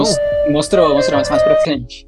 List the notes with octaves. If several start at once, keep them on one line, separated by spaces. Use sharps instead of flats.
D#5
D5
D#5
D5
C5
D5
D5
D#5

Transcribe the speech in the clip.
Mos- Mostrou, mostrou, mas mais pra frente.